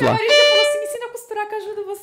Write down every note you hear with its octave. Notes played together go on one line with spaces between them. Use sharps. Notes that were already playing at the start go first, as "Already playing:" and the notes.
D5